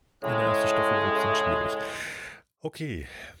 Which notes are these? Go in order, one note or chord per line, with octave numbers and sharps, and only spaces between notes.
A2 C#3 G#3